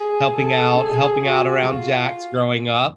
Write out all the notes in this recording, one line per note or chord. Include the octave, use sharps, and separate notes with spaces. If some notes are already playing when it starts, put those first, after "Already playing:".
Already playing: G#4
A4
G#4
F#4
F4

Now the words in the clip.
helping out, helping out around Jack's growing up.